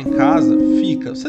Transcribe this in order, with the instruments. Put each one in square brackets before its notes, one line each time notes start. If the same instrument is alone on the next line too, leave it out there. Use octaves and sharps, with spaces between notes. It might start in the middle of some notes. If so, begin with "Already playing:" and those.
[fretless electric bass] C#4 [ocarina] D#4
[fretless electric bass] C4
C4